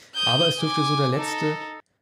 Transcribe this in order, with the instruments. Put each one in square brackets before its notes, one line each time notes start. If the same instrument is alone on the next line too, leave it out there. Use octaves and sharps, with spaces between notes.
[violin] D#6 G6
G#5 D6
D#4 A4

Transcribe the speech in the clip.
Aber es dürfte so der letzte,